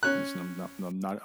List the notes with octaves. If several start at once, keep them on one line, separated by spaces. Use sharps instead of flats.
C#4 F#6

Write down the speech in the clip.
I'm just. I'm not. I'm not.